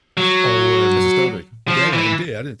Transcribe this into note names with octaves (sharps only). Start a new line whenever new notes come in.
F#3
F3
E3